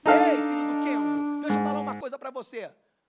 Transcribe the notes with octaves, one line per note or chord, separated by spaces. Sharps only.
D4 D#4 A4 F5
G#2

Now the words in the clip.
Ei, filho do Kengo, deixa eu falar uma coisa para você.